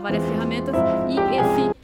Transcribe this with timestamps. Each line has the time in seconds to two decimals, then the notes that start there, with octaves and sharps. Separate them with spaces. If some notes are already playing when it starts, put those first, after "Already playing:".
Already playing: F4
0.09 E2 E3 G#3 C4
0.73 G#2 F3 G#3 C4 E4 E5
1.17 G4 G5
1.38 C2 C3 F3 G#3 C#4 G#4 G#5